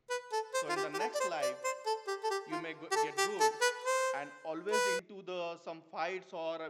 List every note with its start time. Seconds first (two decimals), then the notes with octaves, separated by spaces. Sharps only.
0.10 B4
0.32 A4
0.54 C5
0.69 F4
0.76 G4
0.94 G4
0.99 A4
1.15 D5
1.20 C5
1.42 D5
1.64 C5
1.86 A4
2.08 G4
2.23 A4
2.31 G4
2.52 F4
2.92 G4
2.96 A4
3.18 G4
3.40 A4
3.61 B4
3.84 C5
4.72 B4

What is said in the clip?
so in the next life you may get good and always into the some fights or